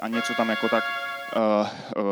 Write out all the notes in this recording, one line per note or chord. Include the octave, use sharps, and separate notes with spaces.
C#5 F5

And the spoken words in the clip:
a něco tam jako tak uh,